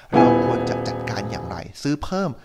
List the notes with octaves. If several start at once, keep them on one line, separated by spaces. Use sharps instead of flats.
D#1 B3 E4 G#5